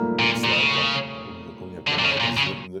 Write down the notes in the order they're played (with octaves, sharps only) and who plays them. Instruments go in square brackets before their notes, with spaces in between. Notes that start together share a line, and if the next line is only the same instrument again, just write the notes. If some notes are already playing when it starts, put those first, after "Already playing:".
Already playing: [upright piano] F3 G3 A3 A#3
[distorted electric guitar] A#2
A#2
C#3
D3
A#2
C#3
A#2
C#3